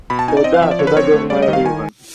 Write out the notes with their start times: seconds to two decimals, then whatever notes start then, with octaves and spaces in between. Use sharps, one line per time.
0.10 B2 B5
0.19 A5
0.28 D#4 G#5
0.37 D5
0.44 C4 D#5
0.54 F5
0.62 F3 E5
0.71 D5
0.79 D3 C#5
0.87 B4
0.97 C4 C#5
1.14 A3
1.30 G3 D5
1.42 D#5
1.48 D#3
1.53 F5
1.64 D#3 G#5